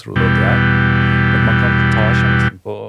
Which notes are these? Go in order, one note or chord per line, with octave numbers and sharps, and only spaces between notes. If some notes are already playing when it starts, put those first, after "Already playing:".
E2 B2 G3